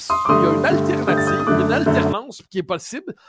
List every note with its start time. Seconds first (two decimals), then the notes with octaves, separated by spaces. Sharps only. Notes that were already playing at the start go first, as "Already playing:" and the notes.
0.10 C6 D#6
0.25 D6
0.29 G2 D3 A3 C6 D#6
0.69 G2 D3 A3
1.07 G2 D3 A3 D#6 G6
1.17 A6
1.27 D#6 G6
1.40 D#6
1.47 F#2 D3 A3 D6 F#6
1.86 F#2 D3 A3